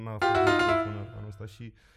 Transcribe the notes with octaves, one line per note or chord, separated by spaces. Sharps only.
F4 G4
E4 F#4
D#4 F4
F4
E4